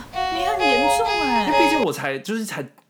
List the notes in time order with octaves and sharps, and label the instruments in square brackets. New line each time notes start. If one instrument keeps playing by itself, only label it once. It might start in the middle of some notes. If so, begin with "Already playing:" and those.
[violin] F#4 [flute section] F5
[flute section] C#5
[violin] G#4 [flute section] F5
[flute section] A#5
[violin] G#4 [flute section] A#5
[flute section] A#5
[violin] G#4 [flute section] C#5